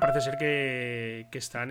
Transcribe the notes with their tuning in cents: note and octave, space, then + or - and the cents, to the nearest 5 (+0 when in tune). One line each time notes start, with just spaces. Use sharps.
E5 +35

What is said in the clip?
parece ser que, que están